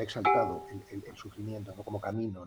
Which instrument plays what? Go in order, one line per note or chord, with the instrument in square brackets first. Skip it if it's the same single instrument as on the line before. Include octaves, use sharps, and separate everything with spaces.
[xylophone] G4 F#5 G#5 E6